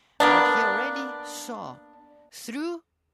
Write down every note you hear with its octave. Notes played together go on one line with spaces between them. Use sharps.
A#3 B3 D4